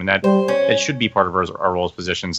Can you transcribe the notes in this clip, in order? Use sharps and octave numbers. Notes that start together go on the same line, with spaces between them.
G3 C5
C#4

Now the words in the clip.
And that that should be part of our, our role as physicians.